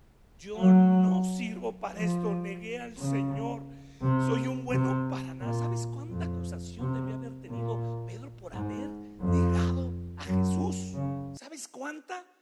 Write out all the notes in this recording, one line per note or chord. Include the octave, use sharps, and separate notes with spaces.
F#3
F3
C#3
C3
C3
A#2
F2
C3
A#2
G#2
F2
F#2
C#3